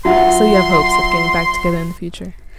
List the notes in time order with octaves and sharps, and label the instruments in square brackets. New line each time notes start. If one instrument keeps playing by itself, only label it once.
[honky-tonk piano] F#3 [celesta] F4 E5 F#5 [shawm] C6